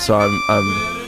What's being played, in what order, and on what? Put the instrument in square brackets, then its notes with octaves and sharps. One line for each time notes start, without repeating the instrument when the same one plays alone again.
[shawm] D6